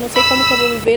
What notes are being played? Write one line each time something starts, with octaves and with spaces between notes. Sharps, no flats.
B5 E6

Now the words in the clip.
não sei como que eu vou viver